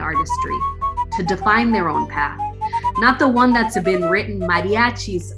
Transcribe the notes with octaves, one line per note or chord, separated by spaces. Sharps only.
C#6
B5
C6
C6
C#6
C#6
B5
A#5
G#5
G5
G#5
A5
A#5
A5
G#5
A5
A#5
B5
C6
C#6
C6
B5
A#5
A5
F#5
E5
D#5
E5
E5
D#5
D5